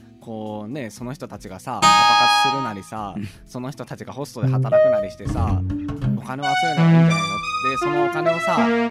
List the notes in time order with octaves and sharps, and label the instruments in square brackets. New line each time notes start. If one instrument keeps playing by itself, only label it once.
[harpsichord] D#4 [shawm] G#5
[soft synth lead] C3
D#5
[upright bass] C#3 D#4
F2
F#2
D4
D3
C3 G#3
[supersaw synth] F#5
E3
D6
D#6
F4
E5
A#3